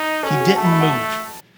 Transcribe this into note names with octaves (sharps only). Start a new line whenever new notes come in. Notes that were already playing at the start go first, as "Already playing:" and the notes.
Already playing: D#4
C#4 A4
F#4
G#4
F#5
A3 A5
B5
E5
F#5
A5